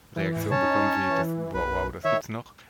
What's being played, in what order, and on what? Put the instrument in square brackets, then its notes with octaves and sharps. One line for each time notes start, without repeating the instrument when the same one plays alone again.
[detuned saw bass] E3
[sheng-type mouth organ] C#4 C#5 A5
[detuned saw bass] D#4
E3
[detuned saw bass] B1 [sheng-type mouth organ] B4
[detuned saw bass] D#3 [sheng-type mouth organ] C#5 E5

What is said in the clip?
Reaktionen bekommt wie das, wow, wow, das gibt's noch.